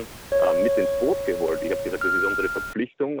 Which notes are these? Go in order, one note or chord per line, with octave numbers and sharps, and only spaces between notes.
C#5
F6